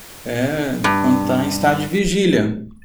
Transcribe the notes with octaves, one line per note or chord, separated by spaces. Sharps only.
G2